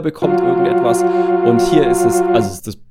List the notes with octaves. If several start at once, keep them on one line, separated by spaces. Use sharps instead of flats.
F#3 F4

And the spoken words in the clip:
bekommt irgendetwas. Und hier ist es, also das,